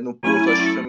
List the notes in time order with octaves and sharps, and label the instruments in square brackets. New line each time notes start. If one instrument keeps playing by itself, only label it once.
[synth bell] F#3 A3 C#4 E4 [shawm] G#5
[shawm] D5
A4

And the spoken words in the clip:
no Porto, acho que se não me